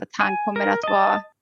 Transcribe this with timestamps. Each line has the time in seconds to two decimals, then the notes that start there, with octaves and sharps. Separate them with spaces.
0.21 G#5
0.56 A#4
0.83 D#5 A5